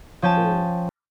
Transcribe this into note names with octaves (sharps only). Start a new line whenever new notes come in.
F3 C#4 G5 A5